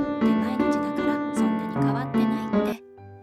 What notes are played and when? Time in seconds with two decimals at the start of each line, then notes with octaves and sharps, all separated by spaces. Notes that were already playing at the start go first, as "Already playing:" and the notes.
Already playing: D4
0.21 A3
0.59 D4
0.98 D4
1.36 A3
1.76 C#3
2.14 A3
2.53 G#3